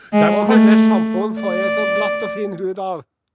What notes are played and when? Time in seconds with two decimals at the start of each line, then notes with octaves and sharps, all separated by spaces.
0.13 G#3
0.46 A3
1.41 D5